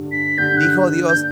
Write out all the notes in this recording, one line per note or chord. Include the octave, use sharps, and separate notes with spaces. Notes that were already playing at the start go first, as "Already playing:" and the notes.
Already playing: G2 D3 G3 D4
B6
G2 D3 G3 D4 G6
F#6
G6
D4